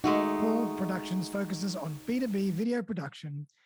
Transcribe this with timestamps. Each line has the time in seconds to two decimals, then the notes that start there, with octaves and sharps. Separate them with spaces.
0.04 G#3 A3 D#4 F#4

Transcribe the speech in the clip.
Paul Productions focuses on B2B video production